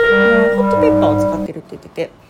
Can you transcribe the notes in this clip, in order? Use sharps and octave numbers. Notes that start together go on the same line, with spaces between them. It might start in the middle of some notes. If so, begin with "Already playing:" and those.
Already playing: A#4
G3
G3
G3
G#2
G3
G#2